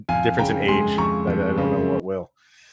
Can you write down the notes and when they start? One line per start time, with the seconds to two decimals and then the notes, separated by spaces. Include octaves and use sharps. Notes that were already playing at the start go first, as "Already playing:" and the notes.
0.09 F2 F5 G#5
0.38 C#3 G5 A#5
0.68 G#3 G#5 C6
0.98 F2 A#5 C#6
1.27 F2
1.58 C#3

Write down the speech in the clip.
difference in age, I, I, don't know what will.